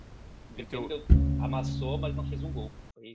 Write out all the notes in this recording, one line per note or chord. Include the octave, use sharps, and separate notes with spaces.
D2 C#3